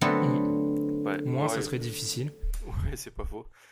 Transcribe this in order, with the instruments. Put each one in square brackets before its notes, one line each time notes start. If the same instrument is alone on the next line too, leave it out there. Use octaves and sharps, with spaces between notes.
[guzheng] D3 F#3 A3 B3 C4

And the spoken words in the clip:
Hmm. moi, ça serait difficile. Ouais, c'est pas faux.